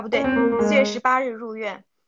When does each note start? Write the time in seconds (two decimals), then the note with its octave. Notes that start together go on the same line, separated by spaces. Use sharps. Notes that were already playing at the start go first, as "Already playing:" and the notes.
0.13 C#4
0.24 C4
0.36 A#3
0.52 A#3
0.59 G#3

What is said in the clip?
不对，四月十八日入院，